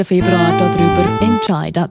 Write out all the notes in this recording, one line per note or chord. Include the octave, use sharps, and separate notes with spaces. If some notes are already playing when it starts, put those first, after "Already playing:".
A2 F4
G4
G2 G4
F2
A2 A4
G2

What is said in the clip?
Februar darüber entscheiden.